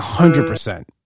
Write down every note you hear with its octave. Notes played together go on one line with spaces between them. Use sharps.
E3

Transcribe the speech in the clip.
hundred percent